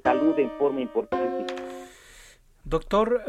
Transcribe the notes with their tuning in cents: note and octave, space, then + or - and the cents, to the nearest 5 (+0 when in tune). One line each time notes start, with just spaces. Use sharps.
D#4 +0 D5 +0
C4 +25 F#4 -45 C5 +0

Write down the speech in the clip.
salud en forma importante. Doctor